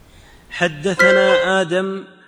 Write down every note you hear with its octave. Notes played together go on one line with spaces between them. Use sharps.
C5 F6 B6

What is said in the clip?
حدثنا آدم